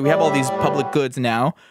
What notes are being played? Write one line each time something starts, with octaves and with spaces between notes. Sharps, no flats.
A2 G3 D5
E5
A2 G3 D5
B4
F#4